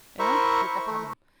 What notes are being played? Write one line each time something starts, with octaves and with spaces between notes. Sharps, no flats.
E4 A#4 C5 E5 C#6
A3